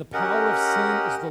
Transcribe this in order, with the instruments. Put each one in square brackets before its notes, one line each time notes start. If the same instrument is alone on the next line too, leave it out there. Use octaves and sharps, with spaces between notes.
[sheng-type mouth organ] C#4 G4 A#4 D#5 F#5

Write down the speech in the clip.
the power of sin is the